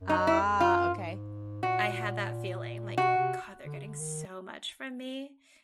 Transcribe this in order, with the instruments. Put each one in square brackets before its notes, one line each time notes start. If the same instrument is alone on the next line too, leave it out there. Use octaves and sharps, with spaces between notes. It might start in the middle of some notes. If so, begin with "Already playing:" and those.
Already playing: [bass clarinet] F#2
[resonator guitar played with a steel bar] D#4
[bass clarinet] F2 [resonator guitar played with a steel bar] E4
[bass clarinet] F#2 [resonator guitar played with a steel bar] F4
[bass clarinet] G#2
[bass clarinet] A#2 [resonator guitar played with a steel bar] F#4
[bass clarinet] C3 [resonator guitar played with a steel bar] F#4
[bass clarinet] B2
C3
D3
C#3
D3
D#3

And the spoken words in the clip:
Ah, okay. I had that feeling like, God, they're getting so much from me.